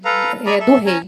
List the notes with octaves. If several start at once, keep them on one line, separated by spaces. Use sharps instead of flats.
A4 B4 F5 A#5
G#4 D5 G#5 A#5 B5
A4 E5
C#4 G#5 A#5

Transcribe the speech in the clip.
é, do rei.